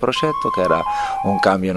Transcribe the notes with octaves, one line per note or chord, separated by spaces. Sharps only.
C6
C#6
C6
C#6
C6
G#5
G5
G#5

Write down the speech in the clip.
proxecto, que era un cambio